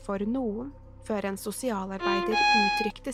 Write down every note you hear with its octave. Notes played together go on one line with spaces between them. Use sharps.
F4
G#5